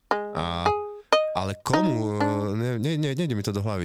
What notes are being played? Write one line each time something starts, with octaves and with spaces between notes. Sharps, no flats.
G#3
G#4
D#5
D#4
D4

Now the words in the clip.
A, ale komu? Ne, ne, ne, nejde mi to do hlavy.